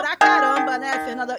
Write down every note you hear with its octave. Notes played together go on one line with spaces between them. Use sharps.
D#3 G#4
D#3
D#3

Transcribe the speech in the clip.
pra caramba, né, Fernanda?